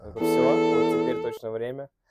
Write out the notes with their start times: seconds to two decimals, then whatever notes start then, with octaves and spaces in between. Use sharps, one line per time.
0.20 E2 A4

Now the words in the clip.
Ага. Такой, все, вот теперь точно время